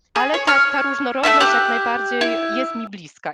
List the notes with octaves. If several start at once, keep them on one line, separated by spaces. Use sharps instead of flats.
G#4
C#5
C#5 F6
A3 F4 E5 E6
G4 F#6
E4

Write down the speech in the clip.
ale ta, ta różnorodność jak najbardziej jest mi bliska.